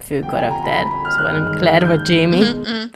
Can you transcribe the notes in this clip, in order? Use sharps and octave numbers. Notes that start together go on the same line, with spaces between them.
F2 D3 G3 G5
G#5
A#5
B5
B5
B5
F6
F#6
G2 D#3 G#3
G6
B2 G#3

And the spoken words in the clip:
fő karakter, szóval nem Claire vagy Jamie, Mm-mm,